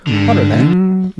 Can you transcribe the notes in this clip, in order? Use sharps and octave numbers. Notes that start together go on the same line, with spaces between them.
D3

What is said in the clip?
Har du det? Mhm.